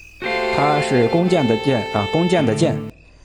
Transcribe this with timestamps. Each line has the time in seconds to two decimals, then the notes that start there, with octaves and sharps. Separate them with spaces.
0.22 A3 F#4 G4 C5 F5
1.26 A4
2.39 A2 D3